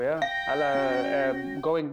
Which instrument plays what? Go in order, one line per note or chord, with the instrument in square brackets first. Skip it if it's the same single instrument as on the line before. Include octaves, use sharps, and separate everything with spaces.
[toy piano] F5 [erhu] G5 [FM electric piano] A#6
[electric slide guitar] C#4 F#4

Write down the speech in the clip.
yeah هلا uh, going